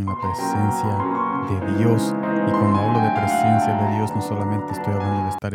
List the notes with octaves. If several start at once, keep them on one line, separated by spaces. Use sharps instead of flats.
B2 C6
A#5
F#3 A#3 C#4 G5
A#5
B2 A#5
B5
F#3 A#3 C#4 C6
C#6
C#3
E3 G#3 C4 D#4
C#3
E3 G#3 C4 D#4
D3 C6
G#5
F#3 A3
G5
D3 F5
F#5
F#3 A3 G5
A5
D3 A#5
A5
F#3 B3 D4
D3 A#5
A#5
F#3 B3 D4 A5
G2 G#5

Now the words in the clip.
en la presencia de Dios. Y cuando hablo de presencia de Dios, no solamente estoy hablando de estar